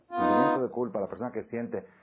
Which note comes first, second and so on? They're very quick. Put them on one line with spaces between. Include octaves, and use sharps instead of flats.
F4 B3 D#4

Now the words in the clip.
Sentimiento de culpa, la persona que siente